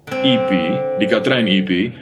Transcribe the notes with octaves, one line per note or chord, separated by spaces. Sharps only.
D3 C4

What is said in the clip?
EP, die Katrein EP,